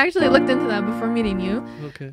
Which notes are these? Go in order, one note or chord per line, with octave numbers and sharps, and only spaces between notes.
A#2 F3 D4 F4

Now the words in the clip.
actually looked into that before meeting you. Okay.